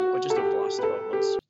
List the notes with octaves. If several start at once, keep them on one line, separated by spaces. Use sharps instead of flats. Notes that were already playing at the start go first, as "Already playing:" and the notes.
Already playing: F#4
A4
G4
B4
A4
G4